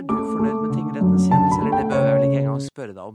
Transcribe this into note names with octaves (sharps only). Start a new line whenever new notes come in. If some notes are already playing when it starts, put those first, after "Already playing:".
Already playing: C#4
A3 D6
A3
D3
F#2
D3 A5
B5
A3
G5
C#3 C#5
C#3